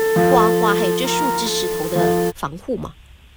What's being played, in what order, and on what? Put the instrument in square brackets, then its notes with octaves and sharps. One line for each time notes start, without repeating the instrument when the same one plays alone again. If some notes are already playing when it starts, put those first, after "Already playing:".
Already playing: [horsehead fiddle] A4
[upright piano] F3
[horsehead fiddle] A#4
A4
[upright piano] F3 [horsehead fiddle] A4